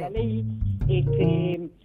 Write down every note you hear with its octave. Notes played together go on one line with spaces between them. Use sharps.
A2
G2
A1 C#3
A#4
E3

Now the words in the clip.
la leí, este,